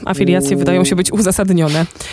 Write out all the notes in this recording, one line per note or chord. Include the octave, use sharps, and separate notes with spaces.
C#3